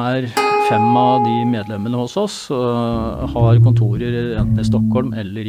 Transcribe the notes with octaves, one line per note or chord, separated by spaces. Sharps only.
G#4
C#2
C#4 D#4
A#2
E3
A2 A3